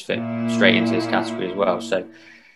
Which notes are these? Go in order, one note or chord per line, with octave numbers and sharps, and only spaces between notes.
A#2 E4